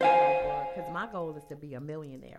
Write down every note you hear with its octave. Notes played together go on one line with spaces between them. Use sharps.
C5 F5 G#5